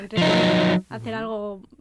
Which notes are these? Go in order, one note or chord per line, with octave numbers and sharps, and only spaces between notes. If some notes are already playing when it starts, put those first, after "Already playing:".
F3 F#3 D#4